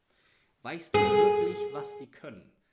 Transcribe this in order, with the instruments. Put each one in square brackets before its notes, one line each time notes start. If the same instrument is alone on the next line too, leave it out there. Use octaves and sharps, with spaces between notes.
[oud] G#4